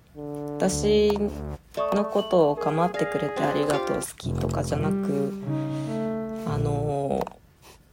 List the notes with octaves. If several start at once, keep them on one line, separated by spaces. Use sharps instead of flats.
D3
D2
A3 D5 C#6 D#6
F#7
G#4 A#4
G#4 D5 F5 A#6
C4 D4
F4 G4 F5
F1
G3
C#3 D#4
A3
A#1